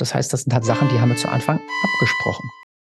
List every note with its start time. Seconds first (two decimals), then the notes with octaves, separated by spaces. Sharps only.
0.63 D4 C5
1.05 A4
1.68 B5 C6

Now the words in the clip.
Das heißt, das sind halt Sachen, die haben wir zu Anfang abgesprochen.